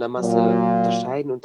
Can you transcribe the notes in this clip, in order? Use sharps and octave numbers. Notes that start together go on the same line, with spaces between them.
A#2 F#3